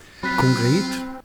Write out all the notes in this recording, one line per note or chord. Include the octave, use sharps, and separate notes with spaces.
F#3 C4 F4 B5 F#6 B6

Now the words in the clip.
Konkret